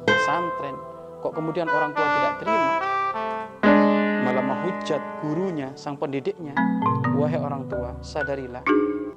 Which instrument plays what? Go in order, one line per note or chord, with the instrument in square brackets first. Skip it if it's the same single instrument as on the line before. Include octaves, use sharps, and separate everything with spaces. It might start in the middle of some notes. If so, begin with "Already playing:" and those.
[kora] C5
[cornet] A#3
B4
D4
E4
G4
A3
[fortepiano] G#3 D4
[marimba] F#3 A3 C4
A2 C3
D#3 B3
D2
F#6
D4 D#4 F#4 G#4